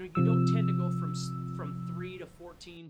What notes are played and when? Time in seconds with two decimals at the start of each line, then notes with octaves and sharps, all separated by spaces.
0.15 C3 F3 E6